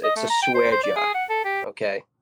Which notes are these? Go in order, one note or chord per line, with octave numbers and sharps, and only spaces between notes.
D#5
A3
A#5
G5
C5
C5
D5
G#4
F#5
A4
G4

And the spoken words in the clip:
It's a swear jar. Okay.